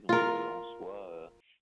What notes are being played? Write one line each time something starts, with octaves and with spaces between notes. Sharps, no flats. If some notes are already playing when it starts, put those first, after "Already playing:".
F4 A#4